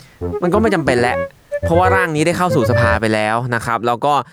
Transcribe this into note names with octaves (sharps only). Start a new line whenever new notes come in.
F2 A4
G#4
F#4
F2 F4
D#4
E4
F2 F4
F#4
F#2
G4
F2 C#5
D5
F2 D5
F#2 C5
F#2 B4
G2
G#2
A2 C5
C#5
G#2
G2 D5
F#2
E2